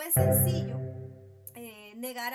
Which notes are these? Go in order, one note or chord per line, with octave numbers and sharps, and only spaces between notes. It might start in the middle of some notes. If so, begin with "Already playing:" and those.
G2 C3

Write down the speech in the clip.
es sencillo eh, negar